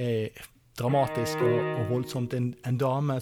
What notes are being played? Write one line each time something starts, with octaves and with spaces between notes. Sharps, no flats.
D#3
F#4 C5